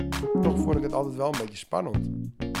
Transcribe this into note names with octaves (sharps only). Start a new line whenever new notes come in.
G#4
F#3
G3
D#4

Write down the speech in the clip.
Toch vond ik het altijd wel een beetje spannend.